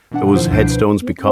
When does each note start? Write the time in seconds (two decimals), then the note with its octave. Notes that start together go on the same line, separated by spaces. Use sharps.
0.11 B2 E3 D4 F#5
0.32 D3 D#3 F3 E4 F4 C5
0.51 C#2 B2 D4 G6 C7 D7
0.66 B4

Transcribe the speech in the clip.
those headstones become?